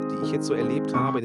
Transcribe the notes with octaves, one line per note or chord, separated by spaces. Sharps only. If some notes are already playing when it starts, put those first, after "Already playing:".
Already playing: D#3 G#3 C4 D#6
D#3
G#3 C4
C3 C#6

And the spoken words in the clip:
die ich jetzt so erlebt habe in